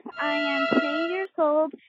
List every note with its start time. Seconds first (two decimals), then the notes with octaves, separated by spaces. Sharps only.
0.16 E5 F6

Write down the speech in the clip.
I am 10 years old